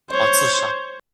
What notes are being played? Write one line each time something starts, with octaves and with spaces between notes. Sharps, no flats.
C5 C#5